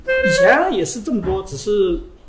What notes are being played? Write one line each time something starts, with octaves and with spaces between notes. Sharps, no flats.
C5
C5
C#5